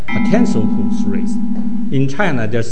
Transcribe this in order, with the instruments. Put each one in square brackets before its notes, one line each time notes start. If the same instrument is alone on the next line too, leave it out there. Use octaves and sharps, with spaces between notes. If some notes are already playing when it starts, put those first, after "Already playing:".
[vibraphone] G3 G#3 A#3 B3 E4